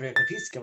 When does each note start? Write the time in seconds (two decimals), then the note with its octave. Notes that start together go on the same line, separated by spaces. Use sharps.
0.16 A6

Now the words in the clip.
rökta fisken